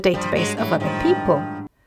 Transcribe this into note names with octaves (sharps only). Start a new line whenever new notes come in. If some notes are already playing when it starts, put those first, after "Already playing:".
G2 F3 G3
G#2 F#3 G#3
A2 E3 F#3
G2 D#3 F3
G2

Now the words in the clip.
database of other people.